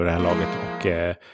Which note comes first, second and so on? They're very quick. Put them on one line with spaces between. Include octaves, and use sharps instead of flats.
F4 A#3 F3 E4 G#3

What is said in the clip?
i det här laget och eh,